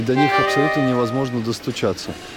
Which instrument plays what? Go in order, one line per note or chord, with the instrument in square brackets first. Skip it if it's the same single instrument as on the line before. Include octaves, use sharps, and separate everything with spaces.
[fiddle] G4 [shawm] C5
[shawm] D5
D#5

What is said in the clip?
до них абсолютно невозможно достучаться.